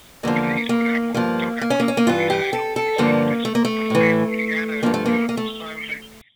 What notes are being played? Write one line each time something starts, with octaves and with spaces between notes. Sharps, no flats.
E2 D3 F3 A#3
A#3
G2 F3 A#3
A#3
C#4
A#3
C#4
A#3
G2 E3 F4
G4
A4
A4
G2 D3 F3 A#3
A3
A#3
A3
A2 E3
G2 F3 A#3
A3
A#3
A#3
A3